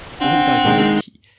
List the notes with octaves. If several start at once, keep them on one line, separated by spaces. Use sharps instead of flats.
C4 D4 F5 F#5 G#5
D#3 G#3